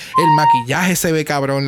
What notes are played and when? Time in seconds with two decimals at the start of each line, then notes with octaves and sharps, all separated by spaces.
0.15 C6
0.22 A#5
0.40 A#5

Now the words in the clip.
El maquillaje se ve cabrón.